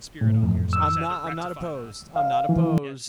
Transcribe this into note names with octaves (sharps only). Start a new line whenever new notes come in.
A2
F2
E6
F5
E3